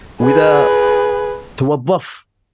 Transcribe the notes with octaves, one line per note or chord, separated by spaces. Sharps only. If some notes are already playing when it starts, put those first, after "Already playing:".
G#4 B4